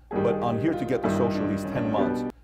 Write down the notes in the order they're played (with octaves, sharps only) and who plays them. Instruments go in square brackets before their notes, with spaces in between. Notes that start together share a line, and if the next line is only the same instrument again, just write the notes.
[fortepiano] G2 D#3 G3 [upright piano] G#4
[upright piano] G#4
G4
F4
[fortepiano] G2 D#3 G3 [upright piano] E4
[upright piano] D4
C#4
D4
C#4
[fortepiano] B2 G3 B3 [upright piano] D4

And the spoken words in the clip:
but on here to get the social, he's 10 months.